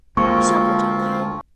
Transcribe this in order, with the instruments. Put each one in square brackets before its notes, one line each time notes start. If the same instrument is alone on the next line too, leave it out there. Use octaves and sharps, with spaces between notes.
[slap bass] D2 G#3 A#3 [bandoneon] F3 C4 F4 [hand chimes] C#6